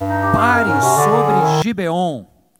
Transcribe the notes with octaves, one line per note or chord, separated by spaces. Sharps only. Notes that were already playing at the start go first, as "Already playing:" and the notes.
Already playing: G2
D#4
G4
F5
F#2 A#4
G#2 C#4
C3 F#4
D3 D5
D3 G#4
C#4
D#3 E4